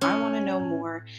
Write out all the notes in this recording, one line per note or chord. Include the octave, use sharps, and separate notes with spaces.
C#4